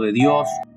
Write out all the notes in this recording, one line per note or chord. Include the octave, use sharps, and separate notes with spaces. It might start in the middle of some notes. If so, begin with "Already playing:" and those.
E5 F#5 G5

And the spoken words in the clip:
de Dios